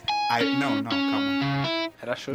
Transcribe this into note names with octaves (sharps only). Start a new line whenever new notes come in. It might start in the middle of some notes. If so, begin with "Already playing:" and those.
G#5
C#4
C#4
C#3
E4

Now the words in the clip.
aí- não, não, calma. Era show.